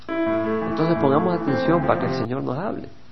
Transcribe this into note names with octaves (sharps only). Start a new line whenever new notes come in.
E4
A2
A3
E3
E4
A2
A3
E3
C4
D2
F3
C3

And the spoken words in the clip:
Entonces pongamos atención para que el Señor nos hable,